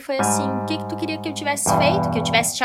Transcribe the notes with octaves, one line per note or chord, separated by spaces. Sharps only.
G#2 G3 G#5
E2 G2 B2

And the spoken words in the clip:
foi assim: o que, que tu queria que eu tivesse feito? Que eu tivesse te